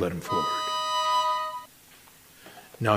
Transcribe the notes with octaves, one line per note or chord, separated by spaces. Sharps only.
D#5 B5